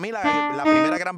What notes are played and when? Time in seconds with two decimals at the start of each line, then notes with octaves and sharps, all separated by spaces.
0.24 D4
0.65 D#4